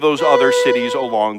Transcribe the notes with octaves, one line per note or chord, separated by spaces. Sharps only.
B4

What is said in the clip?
those other cities along